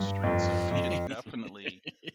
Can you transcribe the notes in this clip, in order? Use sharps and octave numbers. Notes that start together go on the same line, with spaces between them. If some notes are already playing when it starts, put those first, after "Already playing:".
Already playing: G2
F2
F2